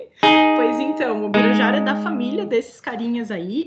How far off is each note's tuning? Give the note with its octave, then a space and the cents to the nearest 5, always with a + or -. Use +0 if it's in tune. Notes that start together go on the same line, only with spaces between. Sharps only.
D#4 +0 G#4 +0
G#3 +0 D#4 +0